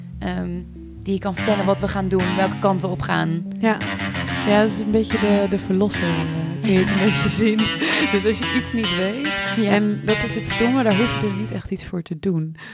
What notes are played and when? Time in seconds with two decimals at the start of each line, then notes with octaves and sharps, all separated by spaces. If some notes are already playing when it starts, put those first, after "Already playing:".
Already playing: C3 F3
0.13 C#2
0.34 F3
0.55 A#3
0.76 E4
0.97 G#2
1.17 G#2
1.38 G2 C3
1.58 C3
1.79 C2
2.00 C3
2.20 G#2 C4
2.41 C#3
2.63 C#3
2.84 C#3
3.04 G3
3.25 G3
3.46 G3
3.66 E3
3.82 G#2
3.86 G2 C#4
4.00 G2
4.08 C3
4.15 F2
4.28 F2 C#4
4.49 C#4
4.70 E3
4.91 E2
5.11 G2 A#3
5.32 A#3
5.52 C#4
5.74 G#2
5.95 F2 G#2
6.15 C#4
6.36 C#3
6.56 C#3
6.77 F2 F3
6.88 G2
6.98 C#3 G#3
7.08 C#3
7.19 E3
7.39 C#4
7.60 E3 C#4
7.80 C#4
7.92 G#3
8.01 F2 G3
8.22 F2
8.43 F2 E3
8.65 C3
8.85 E3 F3
9.05 A#3
9.26 G3 A#3
9.46 C3
9.68 E4
9.88 C#3
10.09 E3 G#3
10.30 E3
10.50 A#2 G3
10.72 A#2
10.92 A#2 C#3
11.13 A#2
11.33 A#2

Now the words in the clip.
ehm, die je kan vertellen wat we gaan doen. Welke kant we op gaan. Ja. Ja, dat is een beetje de, de verlosser, kun je het een beetje zien. Dus als je iets niet weet, Ja. en dat is het stomme, daar hoef je dus niet echt iets voor te doen.